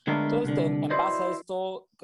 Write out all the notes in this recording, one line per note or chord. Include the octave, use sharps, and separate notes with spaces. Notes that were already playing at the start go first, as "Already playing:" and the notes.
D3 G#3 A3 B3 D4 A#4
C2 D3
E4 F#4 B4 C5 D5 D#5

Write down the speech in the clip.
Entonces, en, base a esto,